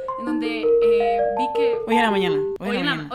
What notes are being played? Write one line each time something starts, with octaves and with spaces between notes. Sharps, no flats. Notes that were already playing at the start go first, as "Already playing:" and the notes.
Already playing: C5
C6
D#4
A4
A#4
A#4
F5
D5
A5
A#4
A4
A5
G4
G4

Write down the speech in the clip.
En donde eh, vi que... Hoy en la mañana. Hoy, en, la, mañana.